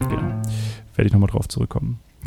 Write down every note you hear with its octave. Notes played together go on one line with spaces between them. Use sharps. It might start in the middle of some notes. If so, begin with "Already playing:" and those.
C3
D#3
F3
A2